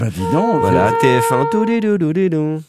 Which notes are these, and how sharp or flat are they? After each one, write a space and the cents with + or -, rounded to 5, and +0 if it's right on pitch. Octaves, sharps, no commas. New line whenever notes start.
A#4 -25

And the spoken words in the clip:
Bah, dis donc. Voilà, vous- TF1, tudududududung.